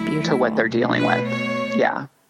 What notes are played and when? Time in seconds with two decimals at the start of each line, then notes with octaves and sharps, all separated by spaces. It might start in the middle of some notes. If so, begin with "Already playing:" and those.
Already playing: D2 D3 F#3 A3 E4
0.68 B2 A3
0.98 B4
1.28 C#5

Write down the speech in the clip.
beautiful. To what they're dealing with. Yeah.